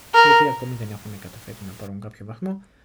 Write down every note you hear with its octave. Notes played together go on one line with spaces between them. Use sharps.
A#4